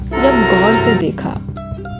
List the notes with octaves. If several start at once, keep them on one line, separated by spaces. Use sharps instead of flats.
C3 F#3 E4 A4 A#4 A#5